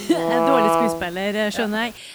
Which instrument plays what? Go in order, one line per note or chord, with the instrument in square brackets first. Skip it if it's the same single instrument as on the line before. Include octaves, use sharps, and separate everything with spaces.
[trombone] E3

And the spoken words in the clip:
dårlig skuespiller, skjønner jeg.